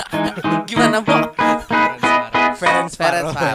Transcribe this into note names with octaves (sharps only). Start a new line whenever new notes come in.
E3 G#3 D#4
E3 G#3 D#4
D#3 A#3 E4 A#4 D#5
D#3 A#3 E4 A#4 D#5
A#3 D#4 G#4 B4
A#3 D#4 G#4 B4
B3 E4 G#4 B4 D#5
B3 E4 G#4 B4 D#5
C#4 F#4 B4 D#5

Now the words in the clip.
Gimana mau? Ferenc Varos. Ferenc